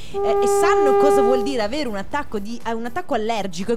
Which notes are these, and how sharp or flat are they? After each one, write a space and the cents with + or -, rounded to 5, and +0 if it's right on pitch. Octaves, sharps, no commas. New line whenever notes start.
G4 +40